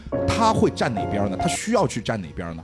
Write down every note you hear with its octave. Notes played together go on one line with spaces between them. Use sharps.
F#2 C#3 F3 C#5
F#2 C#3 F3 F5
F5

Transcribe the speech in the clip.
他会站哪边呢？他需要去站哪边呢？